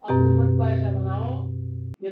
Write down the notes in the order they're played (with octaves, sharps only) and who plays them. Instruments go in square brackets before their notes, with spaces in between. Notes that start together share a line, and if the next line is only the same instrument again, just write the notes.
[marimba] F#2 B2 C4 G4